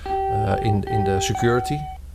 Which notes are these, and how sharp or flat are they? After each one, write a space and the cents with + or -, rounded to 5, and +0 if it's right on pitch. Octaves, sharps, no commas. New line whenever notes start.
G4 -15
G4 -10
F#5 +40